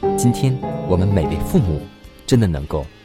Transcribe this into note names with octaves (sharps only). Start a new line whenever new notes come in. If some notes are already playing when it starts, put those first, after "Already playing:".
D#2 D3 G3 G4
D2 C#3 E3 A3 G#4
A#4
A4
F2 D3 F3 G#3 G#4